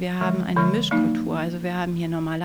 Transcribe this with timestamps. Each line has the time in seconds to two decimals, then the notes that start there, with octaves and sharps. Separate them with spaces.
0.21 D3 F3 G#3
0.56 D3 F3 G#3
0.91 F#3 A#3 D#4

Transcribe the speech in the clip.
wir haben eine Mischkultur. Also wir haben hier normale